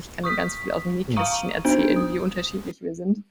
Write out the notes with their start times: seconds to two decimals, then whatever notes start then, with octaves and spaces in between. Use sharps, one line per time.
0.24 C#6 D#6 B6
1.16 F5 A#5 C#6 D#6 D#7
1.65 B3 D4 C5 G6 D7
1.96 D#6